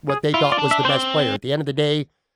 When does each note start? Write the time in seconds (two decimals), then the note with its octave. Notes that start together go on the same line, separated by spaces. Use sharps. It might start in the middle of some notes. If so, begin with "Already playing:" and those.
0.10 G#4
0.34 E4 F4
0.52 D5
0.59 D4
0.71 E5
0.83 C4 C5
0.90 D5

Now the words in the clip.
what they thought was the best player. At the end of the day,